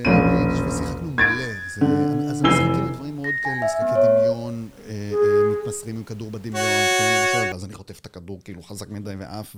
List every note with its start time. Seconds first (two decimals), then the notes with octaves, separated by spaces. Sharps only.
0.05 E1 A#1 C#4 D#7
1.18 G#6 A6 D7
1.81 D3
2.44 F1 E3 G#5 E6 C7 G7
3.24 A#6
3.45 G#5
3.62 E5
3.82 B3
3.95 C#5
5.10 G#4
6.54 F#4 C#5